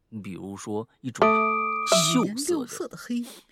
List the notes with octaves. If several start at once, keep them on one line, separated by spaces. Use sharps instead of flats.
A3 D6 D#6 D7
E5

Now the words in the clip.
你比如说一种。五颜六色的黑